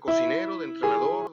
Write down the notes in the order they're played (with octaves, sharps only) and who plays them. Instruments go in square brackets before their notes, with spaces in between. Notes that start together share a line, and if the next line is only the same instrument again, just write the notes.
[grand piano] E4 E5
G#4 G#5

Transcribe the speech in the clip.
cocinero, de entrenador,